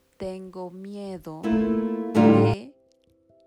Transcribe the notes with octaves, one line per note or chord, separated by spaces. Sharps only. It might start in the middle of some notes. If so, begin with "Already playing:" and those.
A3 A#3 E4 F4
A2 D3 G3 D#4 F4